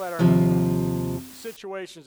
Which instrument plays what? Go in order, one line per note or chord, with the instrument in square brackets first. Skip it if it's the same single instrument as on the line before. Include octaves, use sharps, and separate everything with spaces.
[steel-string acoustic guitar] D#2 C3 F3